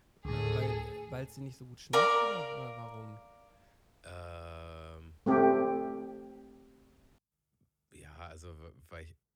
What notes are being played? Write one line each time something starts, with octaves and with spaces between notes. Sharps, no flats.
D2 A2 G#4 A4
A#4 D5 F5 A#5
A3 C4 G4